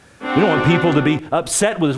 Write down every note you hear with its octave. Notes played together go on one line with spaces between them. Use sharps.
C4 D4 F#4